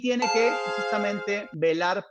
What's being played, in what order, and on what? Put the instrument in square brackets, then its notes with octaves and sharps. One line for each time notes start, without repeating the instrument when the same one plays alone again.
[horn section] G#4 C5 F5 [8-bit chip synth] A5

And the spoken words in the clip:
tiene que justamente velar